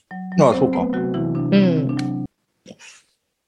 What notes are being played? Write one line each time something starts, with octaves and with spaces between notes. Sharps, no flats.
F#3
F#3
F#3 C4 C5
A3 B3 B4
C3 F#3 F#4
C3 E3 E4
C3 D4
C3
C4
C3
D4
F#3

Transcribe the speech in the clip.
ああ、そうか。うん。